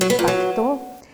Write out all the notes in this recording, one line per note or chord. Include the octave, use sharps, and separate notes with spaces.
F#3
B3
A#2
F#3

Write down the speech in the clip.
impactou,